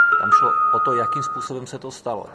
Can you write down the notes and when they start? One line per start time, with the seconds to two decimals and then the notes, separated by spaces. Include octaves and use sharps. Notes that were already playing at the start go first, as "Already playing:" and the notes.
Already playing: F6
0.12 E6
0.32 D#6